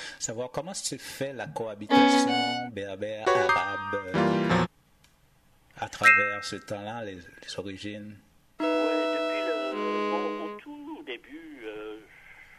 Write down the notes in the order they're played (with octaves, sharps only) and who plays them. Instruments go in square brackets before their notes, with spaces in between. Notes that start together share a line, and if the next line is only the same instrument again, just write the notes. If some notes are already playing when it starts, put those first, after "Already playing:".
[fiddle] B3 C#4
F#5
[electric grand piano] F#4 G4 B4 C#5 C#6
A#5 D6 D#6 G6 C7
E3 G3 A#3 F4
E2 A#2 F3 F#3
[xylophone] E6 G6 A#6 C7 D#7 E7
[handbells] D#4 B4 [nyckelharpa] E5
[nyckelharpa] G#3